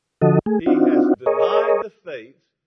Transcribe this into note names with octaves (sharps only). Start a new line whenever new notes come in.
D3 F3 F#4 A4 D#5
A3 G#4
C4 D4 D#4 F4 F#4
G#4 A#4 C#5 D#5